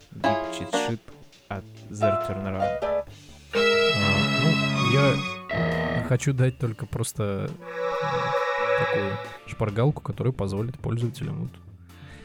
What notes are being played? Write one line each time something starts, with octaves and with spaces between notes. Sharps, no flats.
E4 F4 G#4 C#5
A#3 D4 F#4
F#3 F4 E5
B4 D#5 F5
A3 G#4 B4 D5
G#3 A#4 E5 E6
C#2
F#3 C#6 D#6
E2 A#2 D#5 E5
B4 C#5 G#5 D6 E6 A#6